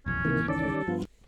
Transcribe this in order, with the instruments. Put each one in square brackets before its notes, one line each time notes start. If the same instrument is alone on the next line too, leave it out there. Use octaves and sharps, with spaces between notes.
[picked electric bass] F1 B1 E2 [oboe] C#4
[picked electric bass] G#1 C#2 E3 [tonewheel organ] C3 D#3 A#3
[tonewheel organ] D#3 C#4 D5 [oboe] A4
[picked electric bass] G2 [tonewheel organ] F3 B3 F4